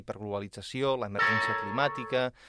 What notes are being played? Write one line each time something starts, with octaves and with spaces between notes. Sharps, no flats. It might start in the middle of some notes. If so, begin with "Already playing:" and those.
A4 A#4 C#5